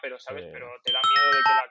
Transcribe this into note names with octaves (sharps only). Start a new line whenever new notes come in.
G7
E6
A#6
G6
A5